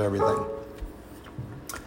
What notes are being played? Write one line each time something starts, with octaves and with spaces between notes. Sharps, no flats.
G#4 A4 C#5